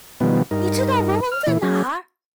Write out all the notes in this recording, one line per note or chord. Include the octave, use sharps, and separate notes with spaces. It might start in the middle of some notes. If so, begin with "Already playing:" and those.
B2 D#3 F3 G3 B3
G2 D#4 A#4
F6
A#2 E3 E4
F#3 C#4 G#4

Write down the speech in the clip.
你知道文文在哪儿？